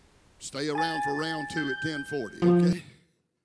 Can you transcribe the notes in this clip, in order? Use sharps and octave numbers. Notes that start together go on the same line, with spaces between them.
G#5 A6
G6
F3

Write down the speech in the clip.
stay around for round two at 1040, okay?